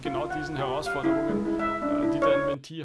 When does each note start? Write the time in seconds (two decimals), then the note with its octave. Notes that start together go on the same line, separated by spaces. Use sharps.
0.05 F4
0.30 F#5
0.59 G4
0.86 F5
1.04 E4
1.29 G#3
1.45 E4
1.59 E5
1.82 D4
2.02 E4
2.22 C#5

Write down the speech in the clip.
genau diesen Herausforderungen, äh, die dein Mentee